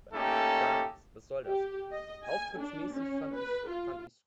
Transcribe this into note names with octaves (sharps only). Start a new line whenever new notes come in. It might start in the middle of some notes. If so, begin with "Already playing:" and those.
A3 A#3 C#4 D#4 G4 A4
G4
D#5
G#5
D4
C#4
B4
F4